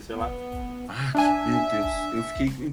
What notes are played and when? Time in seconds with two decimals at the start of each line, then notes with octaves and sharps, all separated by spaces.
0.13 B3
1.15 D4 E5 G#5